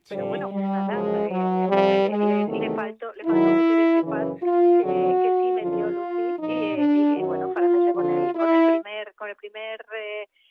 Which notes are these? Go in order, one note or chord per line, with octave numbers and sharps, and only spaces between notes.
F2 D3 F3 G3
G3
F#2 C#3 F3 G#3
F#3
F2 C3 F3 G3
G#3
E2 C3 D#3 F#3 A3
G#2 D#3 F#3 E4
F#2 C#3 E3
F4
F2 D3 F#3 F#4
F#2 D3 F3 F4
A#2 F3 D#4
D4
F#2 D#3 F#3 F#4
F4
F2 D3 F3 F4
E4